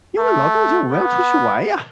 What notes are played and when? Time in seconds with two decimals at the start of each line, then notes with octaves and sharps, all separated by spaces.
0.19 A3
0.92 B3